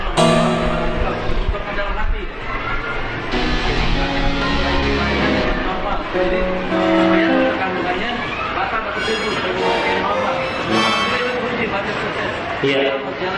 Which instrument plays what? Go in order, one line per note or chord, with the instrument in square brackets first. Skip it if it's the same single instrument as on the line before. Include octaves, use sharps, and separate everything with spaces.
[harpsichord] B2 E3 A#3 E4
[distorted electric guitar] E2 B3 [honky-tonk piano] B2 D#3 F#4
[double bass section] F1 [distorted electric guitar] A#2 [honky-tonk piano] F#4
[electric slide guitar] C#4
[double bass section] C#2 [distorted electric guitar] A#4 C5 [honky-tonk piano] C6 F6
[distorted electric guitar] G#2 [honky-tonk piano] G#3
[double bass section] D#3 E3 [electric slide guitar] G3 B3 C4
[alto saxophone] F#3
[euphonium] F#3 [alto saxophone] E4
[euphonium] C4
[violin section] F6 G#6
D4 A#4 E5 G5
B3 C5
E6
C#6 D6 E6 G6 A6 B6
E6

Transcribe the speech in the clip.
memohon kepada Engkau untuk dalam hati agar itu melahirkan dengan normal jadi supaya dokter kandungannya batal atau sujud supaya melahirkan normal alhamdulillah itu kunci banyak sukses Iya.